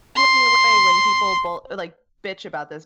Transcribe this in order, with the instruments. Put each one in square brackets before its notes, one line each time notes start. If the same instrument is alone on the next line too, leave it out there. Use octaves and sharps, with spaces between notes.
[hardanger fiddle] C6